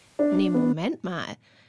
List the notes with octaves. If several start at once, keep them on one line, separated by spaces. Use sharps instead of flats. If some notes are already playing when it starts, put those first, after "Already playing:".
D4
B3